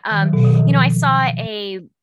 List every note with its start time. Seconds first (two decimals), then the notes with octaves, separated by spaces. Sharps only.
0.11 D#3
0.22 F#3
0.33 B2
0.44 D#3
0.55 F3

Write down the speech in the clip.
Um, you know, I saw a